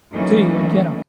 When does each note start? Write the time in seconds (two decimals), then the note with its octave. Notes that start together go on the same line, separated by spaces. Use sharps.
0.13 E3 F#3 A3 A#3 C#4 D#4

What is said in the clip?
Sí, cualquiera.